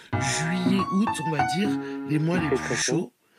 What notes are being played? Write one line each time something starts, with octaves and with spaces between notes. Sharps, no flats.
B1
B2
C#6
A5
F#5
C#3
D#2